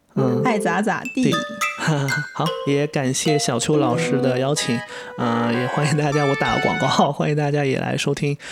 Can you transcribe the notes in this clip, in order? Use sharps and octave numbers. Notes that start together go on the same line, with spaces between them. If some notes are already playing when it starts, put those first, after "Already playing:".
G#3 G4 A4 C5
E7
D5 D#6 A6
D#6 E6 B6 C7 D7 E7
F#6 G6 C7
A#4 C5 C6
A#4 F5
F3 D#4 G#5
B2 E3
B3 F#5
D#5 G#5 B5
B4
D4 G#4 A#4 B4
F#4 C5 C#5 G5 B5
A4 D6
F#5